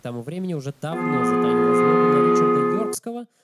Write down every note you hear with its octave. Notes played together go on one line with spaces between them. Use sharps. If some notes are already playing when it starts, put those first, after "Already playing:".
F3 B3 F4 G#4